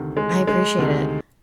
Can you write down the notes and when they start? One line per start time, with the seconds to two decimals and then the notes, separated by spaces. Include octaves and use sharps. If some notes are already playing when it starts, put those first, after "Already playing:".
Already playing: D2 C3 D#3
0.17 G#3
0.47 G#3
0.78 D2 C3 D#3